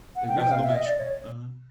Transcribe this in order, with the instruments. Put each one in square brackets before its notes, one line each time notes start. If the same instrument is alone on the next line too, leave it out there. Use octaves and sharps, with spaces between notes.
[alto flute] F#5
G5
G5
F5
E5
D#5
D5
C#5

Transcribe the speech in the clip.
É verdade. Gato doméstico. Uhum.